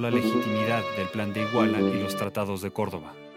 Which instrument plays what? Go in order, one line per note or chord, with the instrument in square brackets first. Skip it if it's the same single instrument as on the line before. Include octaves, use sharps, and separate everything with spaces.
[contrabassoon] B2 [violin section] C#5
[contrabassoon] A2
B2
[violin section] D5
[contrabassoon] A2
[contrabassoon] G2 [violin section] D5